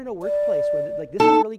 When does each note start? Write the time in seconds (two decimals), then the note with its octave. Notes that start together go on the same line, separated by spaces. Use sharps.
0.23 D5
1.20 D#4 A4